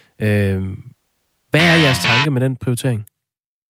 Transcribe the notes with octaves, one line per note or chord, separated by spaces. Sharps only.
F2
A2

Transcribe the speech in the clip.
Øh, hvad er jeres tanke med den prioritering?